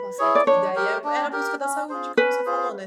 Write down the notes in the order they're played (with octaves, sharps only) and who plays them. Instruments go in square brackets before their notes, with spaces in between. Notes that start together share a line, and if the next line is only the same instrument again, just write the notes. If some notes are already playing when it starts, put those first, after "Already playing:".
Already playing: [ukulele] B4
[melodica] E4 G#4 C#5
[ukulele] D5
[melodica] D4 [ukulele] C#5
[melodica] G4 A#4
D4
G4 A#4
C#4
F4 G#4 C5
[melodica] C#4 [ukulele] B4
[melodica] F4 G#4 C5